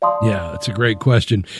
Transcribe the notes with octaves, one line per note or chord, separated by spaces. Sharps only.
D5 F5 A5 C6 D#6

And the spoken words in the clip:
Yeah, it's a great question.